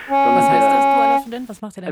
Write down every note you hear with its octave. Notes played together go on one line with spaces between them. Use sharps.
C#4